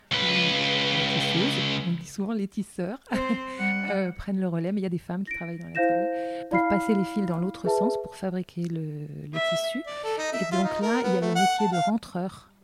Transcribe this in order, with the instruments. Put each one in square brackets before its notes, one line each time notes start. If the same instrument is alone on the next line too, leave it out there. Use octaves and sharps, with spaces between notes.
[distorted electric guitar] C#2 B4
[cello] C4 C5
G3 F#5
[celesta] A#6 D7
E4 C5 F5 G6 A#6 E7
E4 D5 F5 B5 F6 C7
G#4 B4 E5 A5
[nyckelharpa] E5
[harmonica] D5
A4
D#4
E5
F4
D#4
A#4
B3
A3
F#5
A5
F5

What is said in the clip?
ou la tisseuse, on dit souvent les tisseurs, euh, prennent le relais, mais il y a des femmes qui travaillent dans l'atelier pour passer les fils dans l'autre sens, pour fabriquer le, tissu. Et donc là, il y a le métier de rentreur.